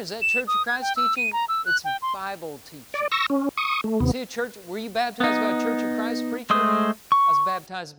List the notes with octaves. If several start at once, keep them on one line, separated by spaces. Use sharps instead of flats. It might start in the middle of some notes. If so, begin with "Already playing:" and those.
E7
D#6
G#6
G5
E6
D#7
A#5
E6
F#6
G5
C6
D5
C#6 E6 A#6
C#4
C#6 D#6
A3
D#2 C3 B3
B3 D#4
G#3 A3 C5 D#6
C#6